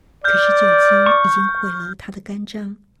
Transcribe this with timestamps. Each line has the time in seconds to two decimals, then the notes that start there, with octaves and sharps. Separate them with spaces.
0.24 D5 F6 G6
1.06 C#6